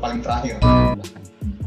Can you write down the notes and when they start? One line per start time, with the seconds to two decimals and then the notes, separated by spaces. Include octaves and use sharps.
0.62 B1 B2 D#5 B5 D6